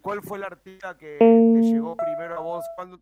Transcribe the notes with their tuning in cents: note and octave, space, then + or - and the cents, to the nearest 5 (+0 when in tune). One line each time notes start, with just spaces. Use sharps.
A#3 -35
E5 +20